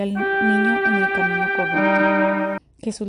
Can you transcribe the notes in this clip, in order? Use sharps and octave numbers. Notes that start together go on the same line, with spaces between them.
G4 G5
G3 D#4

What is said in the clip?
al niño en el camino correcto. Jesús